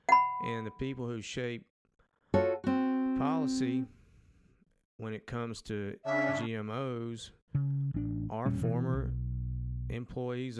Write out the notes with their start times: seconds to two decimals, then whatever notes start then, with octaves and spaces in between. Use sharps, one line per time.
0.09 F#5 B5
2.34 F4 F#4 A4 C#5
2.64 C4 F#4
6.04 C#3 C#4 D4 E5
7.55 C#3
7.94 A1 D4
8.46 E1 A#2 G3 C#4
8.61 B2 E3
8.93 B1